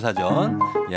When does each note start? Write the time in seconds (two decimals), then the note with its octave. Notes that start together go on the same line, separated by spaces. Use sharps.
0.16 G#5
0.30 D3
0.46 G#2
0.61 C6
0.75 G#4